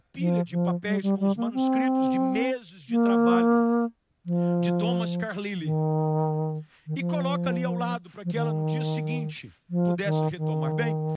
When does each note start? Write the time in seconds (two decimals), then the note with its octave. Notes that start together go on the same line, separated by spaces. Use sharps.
0.18 F3
0.52 F3
0.86 G3
1.03 G3
1.20 G3
1.37 A#3
1.54 C4
2.90 A#3
4.26 F3
5.62 D#3
6.87 D#3
6.98 F3
8.25 F3
8.34 D#3
9.70 F3
10.04 D#3
10.38 D#3